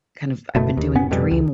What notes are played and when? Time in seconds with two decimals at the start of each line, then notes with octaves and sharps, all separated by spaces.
0.55 F#1 B2 A3
0.77 D#2
0.95 F#1 B3 C#4
1.11 F2 B2 G3
1.31 C#2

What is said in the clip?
kind of I've been doing dream